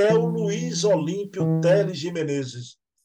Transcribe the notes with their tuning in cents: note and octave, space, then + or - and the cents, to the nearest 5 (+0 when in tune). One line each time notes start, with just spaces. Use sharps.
E3 +30
E3 -40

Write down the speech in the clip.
é o Luiz Olímpio Teles de Menezes,